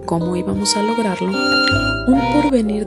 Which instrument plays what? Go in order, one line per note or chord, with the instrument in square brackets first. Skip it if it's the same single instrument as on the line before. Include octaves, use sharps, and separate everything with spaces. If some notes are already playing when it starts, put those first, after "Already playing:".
[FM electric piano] D#4 B4
[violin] A#4
[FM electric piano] C4 D4 G4 [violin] F6
[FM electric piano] B2 B3 C4 [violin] A#4 B4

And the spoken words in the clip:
cómo íbamos a lograrlo, un porvenir